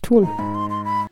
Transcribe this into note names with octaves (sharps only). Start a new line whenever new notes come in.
G#2 A#5
G#2 B5
C6
C6
B5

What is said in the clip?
tun.